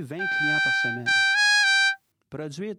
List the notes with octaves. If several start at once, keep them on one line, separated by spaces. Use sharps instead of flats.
G5
G5
G#5
G5